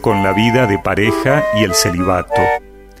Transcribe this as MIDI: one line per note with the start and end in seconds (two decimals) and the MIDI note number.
0.05 0.77 77
0.05 0.77 81
1.01 1.21 64
1.01 1.21 67
1.01 1.21 68
1.25 1.62 75
1.25 1.62 84
1.67 1.91 69
1.67 1.91 76
1.67 1.91 87
1.96 2.20 61
1.96 2.20 87
2.30 2.54 70
2.30 2.54 74
2.30 2.54 78
2.30 2.54 81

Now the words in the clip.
con la vida de pareja y el celibato.